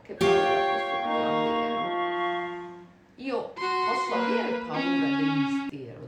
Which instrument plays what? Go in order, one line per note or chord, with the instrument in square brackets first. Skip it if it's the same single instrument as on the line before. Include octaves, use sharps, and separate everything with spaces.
[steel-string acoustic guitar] F4 G4 [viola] C#5 G5 [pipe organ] F5 C#6
[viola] A#3 D#4
F3
[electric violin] F#4 C6
A#3 B4
C#4